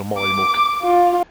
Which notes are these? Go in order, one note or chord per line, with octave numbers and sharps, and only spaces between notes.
D6
F4